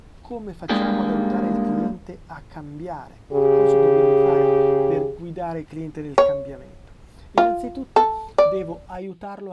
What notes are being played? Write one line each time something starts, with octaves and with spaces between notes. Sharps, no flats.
G3 G#3 A#3 D4 G4 G#4
C#3 G4 G#4
C#5
F4
A4
D5